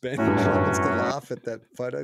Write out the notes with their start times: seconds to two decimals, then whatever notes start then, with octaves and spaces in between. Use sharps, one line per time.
0.18 A2 F#3 C#4 F#4
0.27 G2
0.37 F#2
0.45 G2